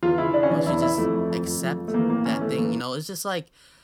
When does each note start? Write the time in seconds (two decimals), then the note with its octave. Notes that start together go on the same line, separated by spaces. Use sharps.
0.03 E2 F4
0.18 C#3 E4
0.34 C#3 D4
0.43 C#4
0.50 E3 D4
0.66 E2 E4
0.82 C#3 E4
0.98 F2 A3
1.14 F2
1.30 F2
1.46 F2
1.62 F3
1.77 F3
1.88 A3
1.94 E3 A#3
2.10 A2 A#3
2.25 E3 C#4
2.42 E3 A3
2.58 E3 A#3